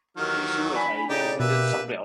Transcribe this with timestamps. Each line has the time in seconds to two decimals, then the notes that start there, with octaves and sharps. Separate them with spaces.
0.17 D#2 D#3 E3 F#3 F6
0.75 D4 G#5 B5
1.09 A2 C#3 D#4 G4 D5
1.40 B2 A#3 D4 G4 B4 E5